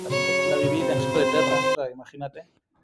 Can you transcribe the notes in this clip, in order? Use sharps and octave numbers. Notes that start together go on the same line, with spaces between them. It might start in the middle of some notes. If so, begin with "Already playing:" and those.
Already playing: F#3
C#3 C#5
F#3
F#3
C#3
C4 C5
C#3
C4
C4
D#3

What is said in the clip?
La .com la viví dentro de Terra, o sea, imagínate.